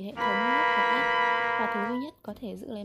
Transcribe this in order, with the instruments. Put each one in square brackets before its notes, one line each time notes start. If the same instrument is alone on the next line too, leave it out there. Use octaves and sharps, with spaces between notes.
[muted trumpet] A#3 [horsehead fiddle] B4 B5